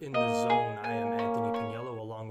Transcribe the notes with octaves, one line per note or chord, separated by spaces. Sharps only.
A#3 D#5
G#4
A#3 G#5
C#4
C#5